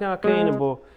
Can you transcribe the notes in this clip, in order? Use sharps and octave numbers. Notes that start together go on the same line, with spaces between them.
G#3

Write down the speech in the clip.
nějaký, nebo...